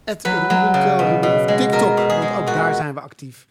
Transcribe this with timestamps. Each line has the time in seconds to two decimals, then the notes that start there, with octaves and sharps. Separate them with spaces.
0.25 F#3 B4
0.50 F#3
0.74 C#3
0.99 B2
1.23 B2
1.48 G#3
1.72 B2 A#4
1.97 B2
2.10 G#4
2.22 G#3
2.47 A#2 F#4